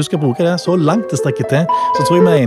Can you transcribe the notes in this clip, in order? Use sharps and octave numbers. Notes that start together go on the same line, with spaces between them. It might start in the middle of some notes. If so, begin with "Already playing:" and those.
Already playing: F#4 D#5
G5
C5
F#4
C5
A4
E5
B5
C5
A4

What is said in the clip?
Du skal bruke det så langt det strekker til. Så tror jeg vi er